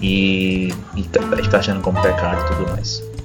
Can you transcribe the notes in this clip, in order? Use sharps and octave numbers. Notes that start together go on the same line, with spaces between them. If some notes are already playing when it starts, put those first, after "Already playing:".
A3
F2 D#5 A5 B5
D#2 C5 E5
D#3